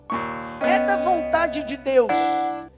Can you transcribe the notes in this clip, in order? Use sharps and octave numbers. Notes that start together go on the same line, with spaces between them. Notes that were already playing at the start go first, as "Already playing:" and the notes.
D#2 A#2 C#6
B3 C#4 D#5 G5
D4 E4 F#5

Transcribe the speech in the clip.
É da vontade de Deus